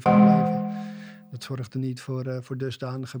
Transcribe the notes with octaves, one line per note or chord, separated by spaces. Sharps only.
E3 G#3 F#5